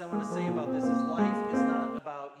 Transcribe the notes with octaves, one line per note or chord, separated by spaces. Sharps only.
G#3 A#3
F3
A#2
C4
A#3 C4
G#3
A#3 C4
A#3